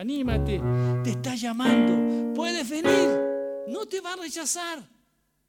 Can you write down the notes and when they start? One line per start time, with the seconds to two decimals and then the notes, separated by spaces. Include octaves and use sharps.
0.25 C#2
0.59 B2
1.65 A#3 D4
2.84 C#4 G#4 B4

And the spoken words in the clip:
anímate, te está llamando, puedes venir, no te va a rechazar.